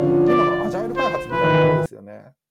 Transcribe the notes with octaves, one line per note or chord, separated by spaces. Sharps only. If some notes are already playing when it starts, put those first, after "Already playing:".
Already playing: D3 F3 C#4 D4 F4
D5
C5
E3 E4 B4
D#3 D#4
E3 E4